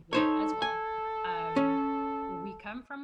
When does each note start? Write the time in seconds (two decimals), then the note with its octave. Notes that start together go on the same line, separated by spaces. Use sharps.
0.13 D#4 A4 C5 C#5
0.62 G#5
1.56 C#4